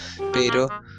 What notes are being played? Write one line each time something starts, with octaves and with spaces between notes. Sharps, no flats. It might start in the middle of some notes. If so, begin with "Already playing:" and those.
G4
A#3
A#3
G#3